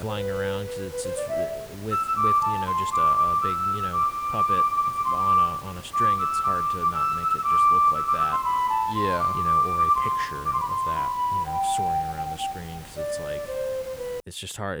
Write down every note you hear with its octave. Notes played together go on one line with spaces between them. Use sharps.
C5
B4
B4
C5
D5
E5
E6
E6
D6
A5
C6
D6
D6
D6
E6
D6
D6
C6
D6
D6
E6
D6
E6
E6
D6
E6
D6
E6
C6
B5
A5
C6
D6
D6
D6
C6
D6
C6
B5
C6
B5
G5
D5
C5
C5
B4